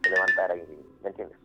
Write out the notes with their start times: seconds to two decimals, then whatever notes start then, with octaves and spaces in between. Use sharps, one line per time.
0.04 A#6
0.16 A6
0.28 A6